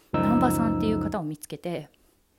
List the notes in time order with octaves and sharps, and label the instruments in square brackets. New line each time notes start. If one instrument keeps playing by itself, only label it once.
[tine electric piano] C#2 F#2 F3 D#4 E6